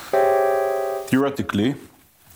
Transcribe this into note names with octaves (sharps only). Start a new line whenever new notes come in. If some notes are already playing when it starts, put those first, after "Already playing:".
G4 G#4 C5 C#5 E5 G5